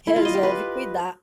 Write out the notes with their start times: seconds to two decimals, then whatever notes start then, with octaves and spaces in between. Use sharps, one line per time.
0.07 E4
0.16 F4
0.25 D#5
0.34 G4
0.43 B4